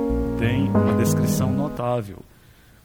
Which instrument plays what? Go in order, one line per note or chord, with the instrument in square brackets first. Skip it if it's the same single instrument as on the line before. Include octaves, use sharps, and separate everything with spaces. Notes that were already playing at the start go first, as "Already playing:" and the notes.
Already playing: [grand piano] A#3 C#4
[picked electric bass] A#1
A#1
G#2
G3
[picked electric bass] G2 [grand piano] G#3 B3
[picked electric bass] G2
D#3
G3
G2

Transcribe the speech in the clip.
tem uma descrição notável,